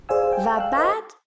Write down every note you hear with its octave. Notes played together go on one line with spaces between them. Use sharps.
G#4 C5 D5 F5 G#5 E6
G5
F5 E6 F#6
A#4 C5 D#5 A5